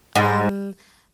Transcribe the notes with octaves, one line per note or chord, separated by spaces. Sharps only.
G#2